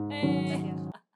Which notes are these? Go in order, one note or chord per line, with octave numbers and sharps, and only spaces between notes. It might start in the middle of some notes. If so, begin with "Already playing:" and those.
Already playing: G#2
D#3 F#3 C#4